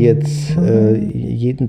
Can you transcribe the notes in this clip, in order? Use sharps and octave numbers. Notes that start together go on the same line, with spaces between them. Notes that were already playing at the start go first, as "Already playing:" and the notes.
Already playing: D3
D#3
F3
F#3
G#3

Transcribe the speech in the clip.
jetzt äh, jeden